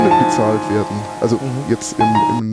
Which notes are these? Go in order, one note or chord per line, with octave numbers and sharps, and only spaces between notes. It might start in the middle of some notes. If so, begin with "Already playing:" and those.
Already playing: G#2 F3 G#5
A5
G#5
A#5